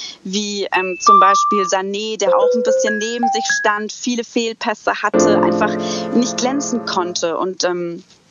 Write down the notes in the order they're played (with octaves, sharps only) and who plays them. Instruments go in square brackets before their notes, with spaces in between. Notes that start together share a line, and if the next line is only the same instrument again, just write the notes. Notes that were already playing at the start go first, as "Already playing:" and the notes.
[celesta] E7
D6
C5
B4
C5
G#6
G5
G#6
[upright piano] A2 C#3 F3 C4 D4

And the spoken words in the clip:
wie ähm, zum Beispiel Sané, der auch ein bisschen neben sich stand, viele Fehlpässe hatte, einfach nicht glänzen konnte. Und ähm,